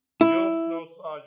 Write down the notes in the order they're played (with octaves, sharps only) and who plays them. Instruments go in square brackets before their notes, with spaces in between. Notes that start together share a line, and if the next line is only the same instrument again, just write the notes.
[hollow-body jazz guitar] E4